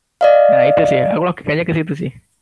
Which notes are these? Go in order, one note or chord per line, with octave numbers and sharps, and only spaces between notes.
D5 D#5 F5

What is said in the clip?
Nah, itu sih, aku logikanya ke situ sih.